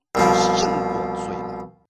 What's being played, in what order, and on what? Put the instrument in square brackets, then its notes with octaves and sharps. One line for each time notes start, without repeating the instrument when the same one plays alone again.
[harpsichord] C2 B2 F3